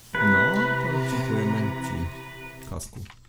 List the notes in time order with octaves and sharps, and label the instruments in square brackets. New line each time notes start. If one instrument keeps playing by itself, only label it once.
[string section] C3 E3 A#5 [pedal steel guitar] B4